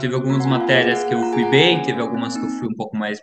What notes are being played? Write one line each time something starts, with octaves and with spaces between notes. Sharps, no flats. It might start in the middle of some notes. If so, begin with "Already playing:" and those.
Already playing: F#4
C4
A#3 A#5
F#5
G#5
F4
F5
F#5
G#4
F5
A#3 F#5
F4
A#5
G#4 G#5
F#5
A#3 G#5
C#4
A#3
C4
D#4